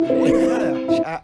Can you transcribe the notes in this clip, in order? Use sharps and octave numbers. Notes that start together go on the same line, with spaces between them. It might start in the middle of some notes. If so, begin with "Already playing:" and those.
Already playing: E4
C4
C4
E4